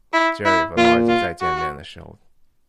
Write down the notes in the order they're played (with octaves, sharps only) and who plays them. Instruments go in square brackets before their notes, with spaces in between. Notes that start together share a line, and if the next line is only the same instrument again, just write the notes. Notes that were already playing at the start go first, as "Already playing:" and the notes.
[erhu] E4
E4
[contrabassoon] A#2 [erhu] F4
[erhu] F4
F#4